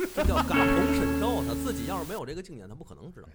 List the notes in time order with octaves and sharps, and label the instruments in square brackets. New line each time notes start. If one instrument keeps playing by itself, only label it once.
[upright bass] D#2 C4
[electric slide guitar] C#4 A4 C#5